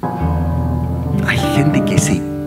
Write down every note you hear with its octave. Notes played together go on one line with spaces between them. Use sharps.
G1 G#5
D3
F2
F2
G1
F2
D3
F2
E3 G5
G2 F5
G#3 D#5
A4